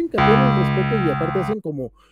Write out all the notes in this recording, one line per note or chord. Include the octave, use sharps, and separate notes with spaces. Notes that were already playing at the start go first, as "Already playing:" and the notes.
C#2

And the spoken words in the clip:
hincapié en el respecto y aparte hacen como